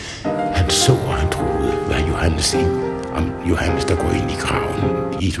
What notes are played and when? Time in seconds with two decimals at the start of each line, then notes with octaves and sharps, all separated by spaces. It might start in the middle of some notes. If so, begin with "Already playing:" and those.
0.24 G2 D#3 A#3 D#5
0.39 F5
0.68 G4
0.81 F4
1.10 G4
1.39 D#2 D#3 G3 A#3 G#4
1.48 G4
1.55 G#4
1.68 G#4
1.96 G4
2.53 F2 C3 G3 G4
2.82 A#4
3.68 C#2 C3 G3 G#4
3.97 G4
4.54 G#4
4.82 F2 C#3 G3 C4 G#4